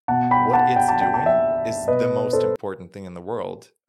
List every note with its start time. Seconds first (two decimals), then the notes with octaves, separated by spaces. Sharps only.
0.08 B2 F#5 A5
0.31 G5 B5
0.53 F#5 A5
0.76 G5
0.89 A5
1.01 G5
1.14 A5
1.26 E5 G5
1.88 B2 B4 D#5
2.33 A4 C5